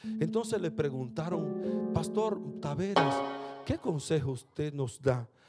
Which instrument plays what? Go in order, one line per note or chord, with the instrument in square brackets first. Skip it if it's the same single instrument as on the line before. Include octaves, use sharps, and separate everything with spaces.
[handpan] A3
F3 G#3 F#4 G4 D5
G3 A3 F#4 G#4 C5
[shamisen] C#3 C#4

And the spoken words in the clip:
Entonces le preguntaron, Pastor Taveras, ¿qué consejo usted nos da